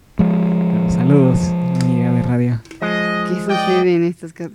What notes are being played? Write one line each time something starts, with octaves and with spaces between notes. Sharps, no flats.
F3 G#3
F3 G#3 D#5
D5 D#5 G5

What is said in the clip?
Pero saludos, amiga de radio. ¿Qué sucede en estos casos?